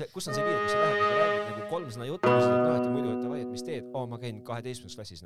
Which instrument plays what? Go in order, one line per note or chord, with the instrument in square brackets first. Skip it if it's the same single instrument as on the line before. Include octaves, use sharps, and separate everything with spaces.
[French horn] G#3 [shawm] D#5
[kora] B2 B3